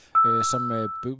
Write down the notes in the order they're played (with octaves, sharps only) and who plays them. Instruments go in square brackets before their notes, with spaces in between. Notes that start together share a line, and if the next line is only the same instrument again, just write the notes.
[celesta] E6